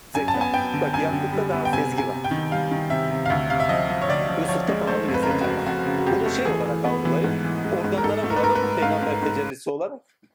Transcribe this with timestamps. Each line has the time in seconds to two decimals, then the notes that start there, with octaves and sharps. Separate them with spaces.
0.14 F#2 G#5
0.28 A5
0.34 B3
0.41 G#5
0.54 B3 G5
0.74 D3
0.93 F#2 G#5
1.13 D3
1.33 G3
1.53 B3
1.65 G5
1.73 C3 G#5
1.92 C3
1.98 G#5
2.12 C3
2.24 G5
2.31 D#3
2.51 G3 F5
2.71 D#3
2.90 C3 E5
3.11 C3
3.26 F5
3.30 D2 E5
3.50 C3 F5
3.60 E5
3.69 F3 D#5
3.89 F3
4.02 C#5
4.09 D2 D5
4.29 F3
4.48 F3 C#5
4.68 G#3
4.87 A3 C5
5.08 F2
5.14 B4
5.23 A#4
5.27 C#3 B4
5.41 F#4
5.47 F2
5.66 F2 F#4
5.86 C#3
5.98 F#4
6.06 F2 G4
6.26 A3
6.45 E3 G#4
6.66 E3
6.85 B3
7.05 E3
7.24 G#2
7.44 E3
7.64 G#3
7.84 G#2
7.98 A#4
8.04 G#2 A4
8.24 A3
8.30 A#4
8.36 B4
8.43 G#2 A#4
8.55 B4
8.63 G#2
8.82 G#2 F5
9.02 G#2
9.22 G#2